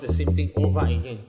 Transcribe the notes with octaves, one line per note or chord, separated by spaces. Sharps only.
E2
F2
G2
F#2
E2